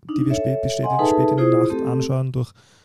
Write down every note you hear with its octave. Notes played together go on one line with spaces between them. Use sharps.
D4 D#4
A4 C#5 E5
D#5 F#5 G#5 C6
D#4 G#4 A4 B4 E5 A5
E4 F4 G#4 C5 D#6
A3 C4 G4 A4